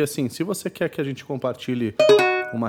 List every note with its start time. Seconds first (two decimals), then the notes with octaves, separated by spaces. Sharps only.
1.99 D#5
2.09 G#4
2.19 F#4